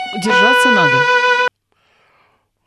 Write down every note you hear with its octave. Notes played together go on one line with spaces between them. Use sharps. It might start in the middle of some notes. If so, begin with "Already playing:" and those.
Already playing: F#5
B4